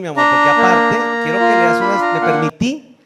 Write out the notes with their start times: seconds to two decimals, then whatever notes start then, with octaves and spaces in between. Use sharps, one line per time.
0.17 D4 A#5
0.58 A#3
0.99 A#3
1.40 F4
1.81 D4 B5
2.02 A#5
2.21 A#3 F#5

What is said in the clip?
mi amor, porque aparte quiero que leas unas. Me permití